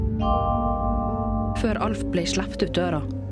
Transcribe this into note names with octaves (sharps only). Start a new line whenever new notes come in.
D#5 F5 G5 C6 D6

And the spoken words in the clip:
Før Alf ble sluppet ut døra,